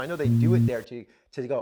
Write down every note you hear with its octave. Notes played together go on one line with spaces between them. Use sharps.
A#2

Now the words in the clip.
I know they do it there to to go.